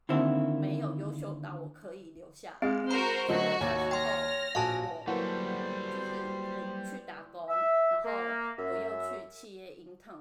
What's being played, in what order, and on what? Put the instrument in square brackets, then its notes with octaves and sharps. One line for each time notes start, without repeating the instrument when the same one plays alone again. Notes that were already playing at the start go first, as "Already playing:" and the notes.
[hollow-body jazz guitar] D3 D#3 A#3 C4 E4 F#4
[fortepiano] G#3 F5 [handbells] C4
[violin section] F#4 A#4 C5 [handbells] B5
[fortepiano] D3 F#3 A3 [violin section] F#4 [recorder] D#5
[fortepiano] D#2 [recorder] C#5
[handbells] G5 C6 [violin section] F6 A#6
[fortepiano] A#1 F#4 G#5 [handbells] F5 A5
[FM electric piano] F#3 A#3 F#4 [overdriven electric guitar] G3 A4 [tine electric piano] E4 B4 [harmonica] C5
[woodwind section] E5
A#3
F#2 E5